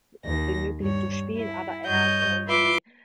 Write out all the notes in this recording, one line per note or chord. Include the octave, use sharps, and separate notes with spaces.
D#2 A#6
G2 C#5
E4
G2 C#5 D#5 G6
F4 B4 E5 C6 D6